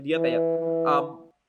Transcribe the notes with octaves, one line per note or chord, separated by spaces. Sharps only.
E3
E3